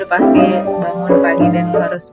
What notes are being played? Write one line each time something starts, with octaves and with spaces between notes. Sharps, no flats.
A3 C4 D4 E4 F4 G4
G3 D#4 G4 C#5 D#5 F5
G4 D5
C#4 G#4 B4 C#5 D5
G#2 F3 F5
A4 D5 D#5